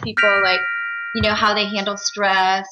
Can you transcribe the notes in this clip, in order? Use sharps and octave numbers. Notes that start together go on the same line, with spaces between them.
F6 G6 A#6 B6 D7 F7